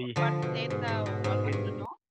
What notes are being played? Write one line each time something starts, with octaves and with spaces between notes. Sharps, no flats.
D3 F3
B2
G#2
G#2
B2
G#2
G2